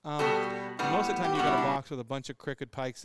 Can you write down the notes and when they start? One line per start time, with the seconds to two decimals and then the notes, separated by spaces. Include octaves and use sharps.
0.19 B2 G3 B3 F#4 A4
0.79 A2 G3 B3
1.24 G4
1.35 B2 G3 B3 F#4
1.47 E4
1.58 D4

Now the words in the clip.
Um, and most of the time, you got a box with a bunch of crooked pipes